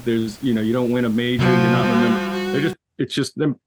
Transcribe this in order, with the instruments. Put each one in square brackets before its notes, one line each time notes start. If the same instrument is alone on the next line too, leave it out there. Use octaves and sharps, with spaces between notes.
[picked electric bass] C3 F#3 [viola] F3 F#4
[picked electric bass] G3
[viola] F#4